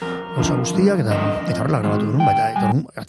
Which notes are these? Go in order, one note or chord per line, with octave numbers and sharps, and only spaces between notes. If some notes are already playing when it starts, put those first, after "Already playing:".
F2 A#4
D3 F3
G2
D3 F3 D#5
F2
D#3 G#3
G#2 G5
G3 G#5